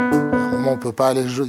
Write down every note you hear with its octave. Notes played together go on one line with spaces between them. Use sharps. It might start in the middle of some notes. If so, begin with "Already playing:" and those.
Already playing: B3
D3
B3
B3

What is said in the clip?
à un moment, on peut pas aller,